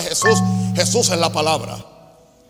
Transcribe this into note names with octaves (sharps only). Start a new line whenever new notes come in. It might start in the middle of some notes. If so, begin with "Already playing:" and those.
A2 F#3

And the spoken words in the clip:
es Jesús, Jesús es la palabra.